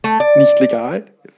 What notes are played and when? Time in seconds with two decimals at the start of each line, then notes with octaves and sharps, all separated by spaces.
0.04 A3
0.20 D5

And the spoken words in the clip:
nicht legal,